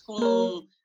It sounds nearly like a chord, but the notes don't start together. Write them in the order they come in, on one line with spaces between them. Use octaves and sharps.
A#3 A#4 C#5